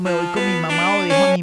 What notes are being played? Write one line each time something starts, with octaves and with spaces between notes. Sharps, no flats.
F3
B3
D4
C#4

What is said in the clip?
me voy con mi mamá o dejo a mi